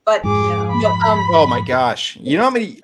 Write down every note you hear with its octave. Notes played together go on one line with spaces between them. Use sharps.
F2 G#2 F3 G#4 D6
B5